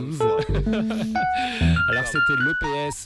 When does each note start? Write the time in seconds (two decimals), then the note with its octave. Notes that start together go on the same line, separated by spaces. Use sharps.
0.21 A4
0.49 G1
0.66 A3
1.16 F#5
1.61 E2
1.76 F6
1.93 A6
2.16 F6
2.40 F#6
2.64 A#5